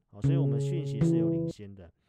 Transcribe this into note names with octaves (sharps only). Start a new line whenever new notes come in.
C#3
E3